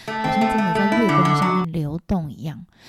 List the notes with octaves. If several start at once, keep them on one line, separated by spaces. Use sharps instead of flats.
A3
C4
A3
A3
A3
E4
D3
D3
F#3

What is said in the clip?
好像真的在月光下面流动一样。